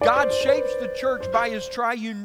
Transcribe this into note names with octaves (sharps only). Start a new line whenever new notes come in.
D5
C5
C5
C5
B4
C5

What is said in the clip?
God shapes the church by his triune